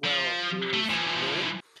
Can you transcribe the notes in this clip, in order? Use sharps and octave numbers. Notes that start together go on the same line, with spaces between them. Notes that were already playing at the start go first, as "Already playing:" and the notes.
F3
A3
E3 F3